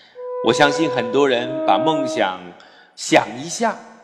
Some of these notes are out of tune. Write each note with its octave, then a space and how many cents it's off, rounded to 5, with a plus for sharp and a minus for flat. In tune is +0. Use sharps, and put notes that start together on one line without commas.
B4 +15
D#4 +25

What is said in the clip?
我相信很多人把梦想想一下，